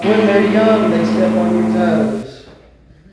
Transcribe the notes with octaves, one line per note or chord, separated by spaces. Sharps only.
A2 G#3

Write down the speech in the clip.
when they're young, they step on your toes.